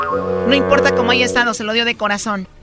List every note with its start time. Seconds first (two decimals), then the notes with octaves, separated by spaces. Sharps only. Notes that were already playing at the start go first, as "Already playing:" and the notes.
0.12 F#2 B4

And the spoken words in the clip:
no importa cómo haya estado, se lo dio de corazón.